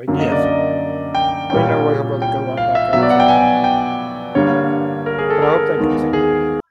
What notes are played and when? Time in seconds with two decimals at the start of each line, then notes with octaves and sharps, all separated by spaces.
0.08 F#2 D3 F#3 A#3
0.20 D#5
0.32 D5
0.43 D#5
1.15 G5
1.50 A#2 G3 A#3 C#4 E4 G5
2.22 G5
2.57 F5
2.75 E5
2.93 B2 F#3 B3 E5
3.02 D5
3.10 F#5
3.20 G5
3.28 G#5
3.64 G5
4.35 G2 D3 G3 A#3 C#5
5.06 A#4
5.18 G#4
5.30 A4
5.42 A#4
5.77 D#2 D#3 G#3 B3
6.13 G#4